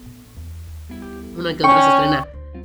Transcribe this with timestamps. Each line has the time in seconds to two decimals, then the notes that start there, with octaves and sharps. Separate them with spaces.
1.64 C#4 G5 C#6